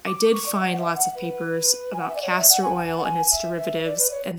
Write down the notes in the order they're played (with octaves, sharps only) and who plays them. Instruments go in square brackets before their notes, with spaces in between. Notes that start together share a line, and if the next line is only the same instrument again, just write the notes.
[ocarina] D6
C#6
D5
E5
F#5
F#5
E5
F#5
B4
G#5
F#5
E5
D5
C#5
D5
E5
F#5
G#5
A5
F#5
G#5
E5
E5
D5
B4
C#5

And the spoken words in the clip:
I did find lots of papers about castor oil and its derivatives and